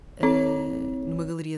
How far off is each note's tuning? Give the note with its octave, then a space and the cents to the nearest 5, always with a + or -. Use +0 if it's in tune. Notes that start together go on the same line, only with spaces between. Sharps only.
C4 +0 E4 -45 C#5 +0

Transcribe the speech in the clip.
numa galeria